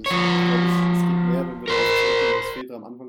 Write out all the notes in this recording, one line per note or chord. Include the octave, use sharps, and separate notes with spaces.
F3 C#5
A#4 C5